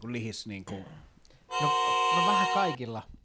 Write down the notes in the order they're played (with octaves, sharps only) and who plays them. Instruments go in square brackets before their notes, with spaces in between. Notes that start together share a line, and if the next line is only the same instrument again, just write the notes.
[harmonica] F#4 A#4 C5